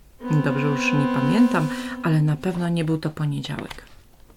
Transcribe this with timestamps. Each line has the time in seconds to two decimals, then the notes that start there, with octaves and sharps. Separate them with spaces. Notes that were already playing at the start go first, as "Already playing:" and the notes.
0.21 B3 C4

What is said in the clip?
dobrze już nie pamiętam, ale na pewno nie był to poniedziałek.